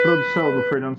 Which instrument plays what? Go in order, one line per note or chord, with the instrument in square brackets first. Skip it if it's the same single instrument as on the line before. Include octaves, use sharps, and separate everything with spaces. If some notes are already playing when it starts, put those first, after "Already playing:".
Already playing: [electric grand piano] B4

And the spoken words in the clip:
produção no Fernando